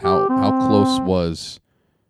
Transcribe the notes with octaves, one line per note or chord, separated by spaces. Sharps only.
G4
C4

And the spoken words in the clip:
How how close was